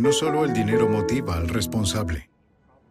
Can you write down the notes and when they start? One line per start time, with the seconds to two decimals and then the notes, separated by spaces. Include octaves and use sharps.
0.04 C#4 A4
0.27 F#4
0.38 E3
0.48 F#4
0.72 C#4 A4
1.04 E3
1.38 B2
1.71 E4